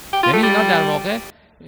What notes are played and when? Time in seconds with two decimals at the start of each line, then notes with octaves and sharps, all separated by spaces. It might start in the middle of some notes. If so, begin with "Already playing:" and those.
0.13 G4
0.23 F4
0.33 A3
0.43 G3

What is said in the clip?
یعنی اینا در واقع